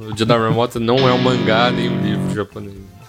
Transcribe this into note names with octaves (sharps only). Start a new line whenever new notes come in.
C#3 F#3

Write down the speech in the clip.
o Dia da Marmota não é um mangá nem um livro japonês.